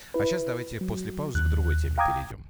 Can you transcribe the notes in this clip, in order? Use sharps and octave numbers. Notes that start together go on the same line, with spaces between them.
E4 B4
F#3
D#2 F#6
F5 G5 A#5 D6 D#6 G#6